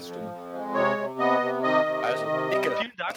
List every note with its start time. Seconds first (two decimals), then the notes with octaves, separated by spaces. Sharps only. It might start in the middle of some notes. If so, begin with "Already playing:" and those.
Already playing: F2
0.08 F3
0.31 F2
0.53 G#3
0.74 C3 C#5
0.97 C3
1.19 B3 D#5
1.41 C3
1.63 D#3 D#5
1.86 C3
2.08 D#3
2.30 C3
2.53 G3